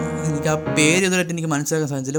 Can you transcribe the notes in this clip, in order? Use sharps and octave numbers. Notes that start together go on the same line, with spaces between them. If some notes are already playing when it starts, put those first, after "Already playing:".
Already playing: E2 D#3 A#3 D#4
C#3 G#3 C#4 G#4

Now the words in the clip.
എനിക്ക് ആ പേര് ഇതുവരെയായിട്ട് എനിക്ക് മനസ്സിലാക്കാൻ സാധിച്ചില്ല.